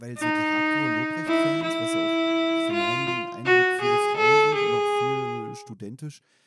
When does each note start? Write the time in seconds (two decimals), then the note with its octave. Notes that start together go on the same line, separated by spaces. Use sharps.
0.18 D#4
1.28 E4
1.63 E4
2.73 F4
3.46 F#4
3.82 G#4
4.18 A4
4.55 G#4